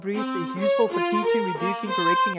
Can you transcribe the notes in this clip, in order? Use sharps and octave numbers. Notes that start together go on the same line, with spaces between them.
C4
C#5
F4
A#4
A#3
C5